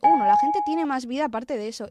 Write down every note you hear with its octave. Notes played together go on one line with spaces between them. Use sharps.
G#5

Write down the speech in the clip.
Uno, la gente tiene más vida aparte de eso.